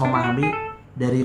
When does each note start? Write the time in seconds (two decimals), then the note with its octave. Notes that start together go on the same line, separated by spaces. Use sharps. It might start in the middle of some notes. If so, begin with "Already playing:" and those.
0.05 D4
0.15 E4
0.24 F#4
0.43 G#4
0.53 A4